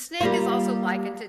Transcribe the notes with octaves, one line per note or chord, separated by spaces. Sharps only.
G3 A#3 F4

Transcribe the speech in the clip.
snake is also likened to